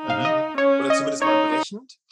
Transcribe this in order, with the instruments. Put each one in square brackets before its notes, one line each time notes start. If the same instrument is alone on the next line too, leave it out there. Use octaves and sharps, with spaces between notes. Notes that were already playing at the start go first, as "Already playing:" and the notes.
Already playing: [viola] D#4
[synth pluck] F5
D#5
[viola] C#4 [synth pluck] C#5
[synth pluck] D#5
[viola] D#4 [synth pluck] C#5